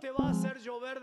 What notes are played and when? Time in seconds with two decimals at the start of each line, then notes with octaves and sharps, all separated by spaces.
0.19 C4
0.23 E3
0.28 F3
0.32 G#3